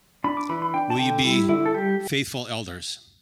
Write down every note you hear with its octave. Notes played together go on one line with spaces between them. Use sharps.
D4 B5
D6
E3 B5
B5
D4 G5
A5
D3 G5
G3 E4
D3 E4
A4
G3 G4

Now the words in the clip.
Will you be faithful elders,